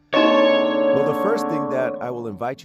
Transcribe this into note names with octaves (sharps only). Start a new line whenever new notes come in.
D3 A#3 C4 D#4 G#4 C#5 D#5